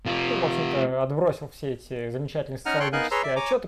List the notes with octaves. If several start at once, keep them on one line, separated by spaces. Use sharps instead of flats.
C3 F4
C#4 D#4 F#5 G#5 A#5 F6
A4 C#5 G5 C6 F#6
B3 D#4 A#4 F5 G#5 F#6
G#4 B4 C#5 A#5 C6 E6
D5 E5
C#5 G#5 A#5 D6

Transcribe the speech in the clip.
ну, в общем-то, отбросил все эти замечательные социологические отчеты,